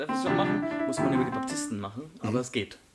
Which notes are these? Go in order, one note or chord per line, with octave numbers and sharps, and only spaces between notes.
C4
D2 C3 F3 D4
D4
E4
D4
E4
D2 C3 F3 E4
C4
C4
D4